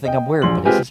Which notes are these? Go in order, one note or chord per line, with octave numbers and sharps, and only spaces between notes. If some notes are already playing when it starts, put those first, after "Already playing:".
D#5 G5
E1 A#1 C6 F#7
G#3 C4 F4 G4 B4 G#5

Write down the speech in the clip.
think I'm weird, but this is